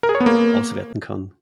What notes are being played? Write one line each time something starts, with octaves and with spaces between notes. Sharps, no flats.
A#4
G#4
C#5
B3
A#3